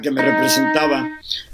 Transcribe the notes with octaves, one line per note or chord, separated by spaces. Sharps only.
D#4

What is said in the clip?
que me representaba,